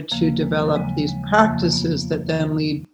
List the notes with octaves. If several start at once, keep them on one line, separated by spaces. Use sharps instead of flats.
D#2 C#3 F3 A#3
G#3
F#3
D#2 C#3 F3 G#3
G#3
F2 C#3 F3 A#3
B3